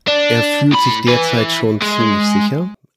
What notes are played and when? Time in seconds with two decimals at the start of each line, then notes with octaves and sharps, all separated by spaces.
0.08 D4
0.73 A2 B5
1.08 E3 B4
1.82 G#3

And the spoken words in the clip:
er fühlt sich derzeit schon ziemlich sicher.